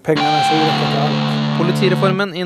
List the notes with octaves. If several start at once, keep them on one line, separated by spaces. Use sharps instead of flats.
D2 G5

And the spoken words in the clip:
pengene skal jo rekke til alt. Politireformen i